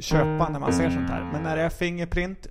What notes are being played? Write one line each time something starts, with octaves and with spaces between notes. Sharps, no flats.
D#3
F2